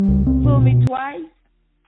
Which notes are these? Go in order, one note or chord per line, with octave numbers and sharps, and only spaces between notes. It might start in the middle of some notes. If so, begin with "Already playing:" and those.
Already playing: G3
C#2
C4
B2
B2